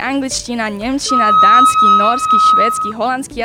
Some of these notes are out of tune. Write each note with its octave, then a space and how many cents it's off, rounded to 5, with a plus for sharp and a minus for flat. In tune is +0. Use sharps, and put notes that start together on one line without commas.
D#6 +40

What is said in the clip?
angličtina, nemčina, dánsky, norsky, švédsky, holandský